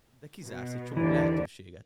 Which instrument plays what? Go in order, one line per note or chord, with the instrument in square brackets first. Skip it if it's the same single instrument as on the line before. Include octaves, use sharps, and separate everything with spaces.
[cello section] B2
[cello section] D#2 D3 D5 [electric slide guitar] E3